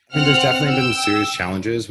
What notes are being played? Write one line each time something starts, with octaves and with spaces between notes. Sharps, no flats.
C4 F#5 F6
G5 E6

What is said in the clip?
I mean, there's definitely been serious challenges.